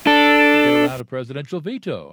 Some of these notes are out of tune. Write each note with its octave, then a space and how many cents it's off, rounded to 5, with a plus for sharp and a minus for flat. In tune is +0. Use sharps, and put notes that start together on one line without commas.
D4 +0 A4 +0